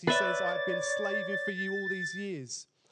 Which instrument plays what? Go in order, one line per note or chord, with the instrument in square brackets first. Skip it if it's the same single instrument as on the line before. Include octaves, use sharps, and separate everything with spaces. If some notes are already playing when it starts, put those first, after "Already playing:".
[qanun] B4 E5 [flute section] C#5 D5 [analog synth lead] A6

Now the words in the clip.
He says, I've been slaving for you all these years.